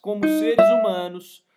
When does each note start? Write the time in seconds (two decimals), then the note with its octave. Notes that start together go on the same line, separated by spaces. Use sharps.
0.23 D#4
0.59 E5